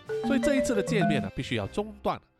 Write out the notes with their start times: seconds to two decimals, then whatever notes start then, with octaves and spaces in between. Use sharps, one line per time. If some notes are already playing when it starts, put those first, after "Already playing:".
0.09 A4
0.24 A#3
0.43 D5
0.57 D5
0.75 B4
0.87 E3
1.01 G#3